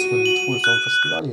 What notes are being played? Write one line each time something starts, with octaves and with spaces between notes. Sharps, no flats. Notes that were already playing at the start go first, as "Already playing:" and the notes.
Already playing: F#4 D#7
F#7
F#6
F#6